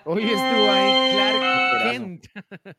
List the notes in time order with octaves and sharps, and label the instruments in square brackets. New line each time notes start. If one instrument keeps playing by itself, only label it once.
[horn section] C4 [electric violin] C6
[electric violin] F#5 E6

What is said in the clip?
Hoy estuvo ahí Clark. Kent.